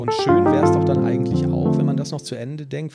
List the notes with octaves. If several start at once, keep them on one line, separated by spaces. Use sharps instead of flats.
A4
G4
G2 F3 A3 D4 F4
D#4 G4
G2 D#3 G3 C4 F4 A4
A#2 G3 C4
F2 D3 F3 C4
D3 F3 A3 C4